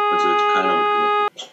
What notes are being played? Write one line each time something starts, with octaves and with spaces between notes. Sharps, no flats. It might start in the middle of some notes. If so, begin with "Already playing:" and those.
Already playing: G#4
G#4